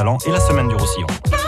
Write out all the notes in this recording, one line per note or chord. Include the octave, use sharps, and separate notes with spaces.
A#4 C#5 C#6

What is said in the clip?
Et la Semaine du Roussillon.